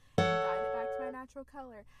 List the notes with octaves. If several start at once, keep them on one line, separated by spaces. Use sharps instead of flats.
A4 C#5 F#5